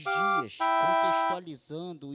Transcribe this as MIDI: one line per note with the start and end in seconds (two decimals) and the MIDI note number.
0.06 0.40 67
0.06 0.40 77
0.06 0.40 86
0.60 1.32 64
0.60 1.32 76
0.60 1.32 79